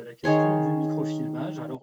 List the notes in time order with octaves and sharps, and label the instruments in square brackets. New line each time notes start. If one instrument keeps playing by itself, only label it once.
[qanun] D#3 G#4 C#5 C6